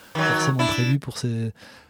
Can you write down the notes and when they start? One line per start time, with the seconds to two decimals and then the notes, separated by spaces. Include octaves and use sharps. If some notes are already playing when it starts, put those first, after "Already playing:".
0.15 D#3 F#3
0.59 D4 E4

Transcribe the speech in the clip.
forcément prévu pour ces,